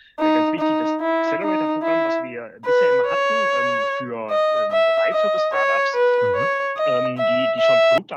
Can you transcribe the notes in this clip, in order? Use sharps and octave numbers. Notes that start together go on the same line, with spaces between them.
D#4
D#4
E4
D#4
E4
B4
C#5
D#5
E5
D#5
C#5
B4
C#5
D#5
E5
E5